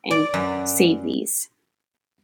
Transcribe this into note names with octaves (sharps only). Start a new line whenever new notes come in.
D5
F#2